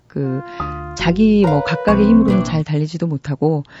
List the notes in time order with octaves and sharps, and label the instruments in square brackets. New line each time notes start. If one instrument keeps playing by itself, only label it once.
[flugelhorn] F4
[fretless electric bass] D2 [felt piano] D#6
[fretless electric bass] F#1 [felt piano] F#4
[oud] A#4 F5 [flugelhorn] B4 [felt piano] C#5 A#5
[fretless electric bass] C2 F3 [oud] C3 C4 [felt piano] C#6
[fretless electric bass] A1 B2 A#3 [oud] E3 D4 B4 [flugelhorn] C4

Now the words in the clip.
그 자기 뭐 각각의 힘으로는 잘 달리지도 못하고